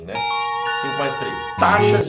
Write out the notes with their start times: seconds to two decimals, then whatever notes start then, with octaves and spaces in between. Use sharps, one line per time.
0.15 A#4 G#5
0.31 C#6
0.65 F#6 A6 F7
1.58 F#2 B5
1.78 A2 F#4 G#4 G#5 C#7